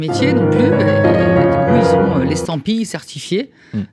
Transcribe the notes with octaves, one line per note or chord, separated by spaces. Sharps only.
G#2 F3 F5
B4
A#4
G#2 D#3 A#4
B4
G#2 D#3 C#5
C#5
F2 F3 D#5
D#5
C#5
F#2 C#3 F3 C#5
F#2 C#3 F3 B4
A#4
B4
F2 F3